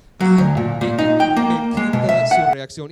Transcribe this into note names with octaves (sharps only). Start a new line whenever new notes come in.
F#3
D2
A#2
A#2
D#4
G5
A#3
G#3
B2
E5
F#5